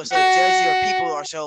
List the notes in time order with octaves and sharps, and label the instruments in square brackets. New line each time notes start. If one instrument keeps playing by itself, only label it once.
[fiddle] F#4